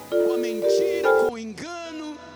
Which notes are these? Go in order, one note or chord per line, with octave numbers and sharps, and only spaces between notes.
F4 A4 D5
G4 A#4 D5
A4 C5 G5 G#5 B5 F6